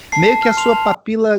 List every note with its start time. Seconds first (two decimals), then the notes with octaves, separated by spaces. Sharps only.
0.12 A5 C7
0.28 A5
0.43 F6
0.57 C6 F7
0.73 A5